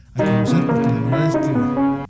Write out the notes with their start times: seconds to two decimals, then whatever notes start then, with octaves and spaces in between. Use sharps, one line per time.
0.19 D#3 G3 D#4
0.47 C#3 E3 B3
0.69 A#3
0.76 C#3 E3
1.05 D#3
1.12 E4
1.33 C#3 D#4
1.55 B3
1.77 C#4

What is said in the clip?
conocer porque la verdad es que